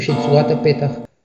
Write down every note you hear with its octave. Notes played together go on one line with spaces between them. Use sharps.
B2 D3 E3 F#3 A#3 B3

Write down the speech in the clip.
של צורת הפתח.